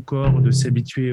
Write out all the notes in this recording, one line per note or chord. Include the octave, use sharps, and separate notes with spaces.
C3 E3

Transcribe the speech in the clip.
corps de s'habituer